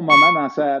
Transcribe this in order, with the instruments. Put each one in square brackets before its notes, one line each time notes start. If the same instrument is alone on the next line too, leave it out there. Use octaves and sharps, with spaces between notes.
[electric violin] C#6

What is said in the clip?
moments dans sa,